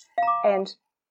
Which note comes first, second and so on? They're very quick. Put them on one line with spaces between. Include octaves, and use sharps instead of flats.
F5 A#5 D6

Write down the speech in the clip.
And